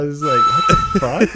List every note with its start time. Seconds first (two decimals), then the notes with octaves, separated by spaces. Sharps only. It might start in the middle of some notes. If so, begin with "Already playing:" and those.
0.24 E6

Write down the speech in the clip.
was like, what the fuck?